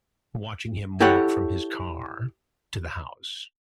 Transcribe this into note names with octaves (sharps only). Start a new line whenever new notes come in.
E4 G4 A4 C#5 F#5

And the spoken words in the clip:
watching him walk from his car to the house.